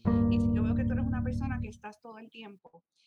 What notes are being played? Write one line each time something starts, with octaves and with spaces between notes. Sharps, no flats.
D1 G2 A#3